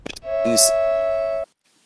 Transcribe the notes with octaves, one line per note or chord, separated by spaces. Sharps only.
C#5 E5